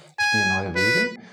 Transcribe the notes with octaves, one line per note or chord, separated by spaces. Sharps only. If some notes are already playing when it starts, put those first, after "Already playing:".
G#5
B4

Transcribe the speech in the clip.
Ich gehe neue Wege